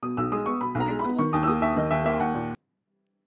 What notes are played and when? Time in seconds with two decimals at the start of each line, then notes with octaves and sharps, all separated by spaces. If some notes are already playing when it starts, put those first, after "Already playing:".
0.03 B2 D#6
0.17 B1 E6
0.32 G#3 D#6
0.46 B3 C#6
0.61 B2 B5
0.75 B1
0.80 A#5
0.90 G#3
0.99 B5
1.04 B3
1.18 D#3 C#6
1.33 D#2 D#6
1.43 E6
1.47 A#3 D#6
1.62 D#2 E5
1.77 D#3 D#5
1.91 D#2 E5
2.05 A#3 E5
2.20 D#2 F#5
2.34 A#2